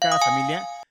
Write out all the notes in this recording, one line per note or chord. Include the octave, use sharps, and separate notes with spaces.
F5
D#6
G#5